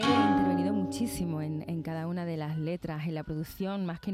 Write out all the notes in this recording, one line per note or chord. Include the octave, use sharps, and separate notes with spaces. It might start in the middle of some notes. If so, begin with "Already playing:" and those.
G2 C#4 F#5